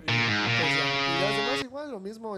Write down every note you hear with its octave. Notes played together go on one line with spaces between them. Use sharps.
A#2
G#2
A#2
C#3